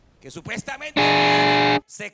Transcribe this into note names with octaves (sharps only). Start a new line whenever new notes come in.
D4 G#4